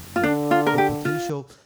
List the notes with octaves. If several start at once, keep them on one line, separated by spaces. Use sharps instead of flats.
F4
D3 D4
F4
A#4
G4
F4